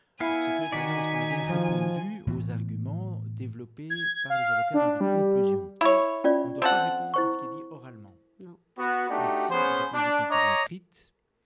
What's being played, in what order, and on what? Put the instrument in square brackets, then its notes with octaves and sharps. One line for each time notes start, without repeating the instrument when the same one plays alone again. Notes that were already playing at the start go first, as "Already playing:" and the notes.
[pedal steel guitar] B3 F5 [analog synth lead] E4 [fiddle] G#5
[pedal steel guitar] D#3 F#4 D5 [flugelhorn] D#4 [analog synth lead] B6
[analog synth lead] F3
[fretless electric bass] A2 E3 B3
[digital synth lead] G#6
F5
D4
G3
[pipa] E4 C#5 [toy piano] B5
[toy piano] C#4 F4 D5
[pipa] C4 A4 F#5
[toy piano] E4 C5 C#6
[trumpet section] B3 F#4
A3 D4 D#4 F#4 G4
B3 C#4 G#4 C5
D4
C#5 D#5 A#5 D6